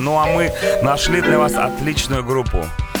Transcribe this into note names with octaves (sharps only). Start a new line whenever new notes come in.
B4 C5 D5 D#5 G#5
F#3 G4 A#4 D5 D#5
A#3 F#4 G#6
D3 G#3 B3 F4 G#4 B4
B4 G5 F6